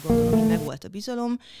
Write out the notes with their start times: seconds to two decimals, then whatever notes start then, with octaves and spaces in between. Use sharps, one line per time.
0.09 A#1 A#2 A#3
0.33 A3